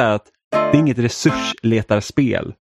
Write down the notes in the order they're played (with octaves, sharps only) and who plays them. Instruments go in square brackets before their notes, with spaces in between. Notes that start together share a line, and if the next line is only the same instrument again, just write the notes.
[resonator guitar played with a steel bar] D3 A3 D4 F4 D#5
A2 A3 C4 C5